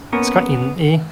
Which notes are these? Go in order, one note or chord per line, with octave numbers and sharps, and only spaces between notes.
A#3 B3 C#4 A#4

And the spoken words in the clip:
skal inn i